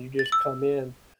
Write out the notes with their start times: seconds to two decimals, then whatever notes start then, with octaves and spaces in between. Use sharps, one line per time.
0.19 A6
0.26 F#7
0.32 E6